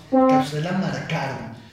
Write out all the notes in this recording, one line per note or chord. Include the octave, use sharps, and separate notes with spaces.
C4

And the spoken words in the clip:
que a usted la marcaron.